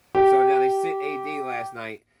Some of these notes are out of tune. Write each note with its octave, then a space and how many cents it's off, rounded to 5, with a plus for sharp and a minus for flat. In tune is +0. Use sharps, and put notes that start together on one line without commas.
G4 -15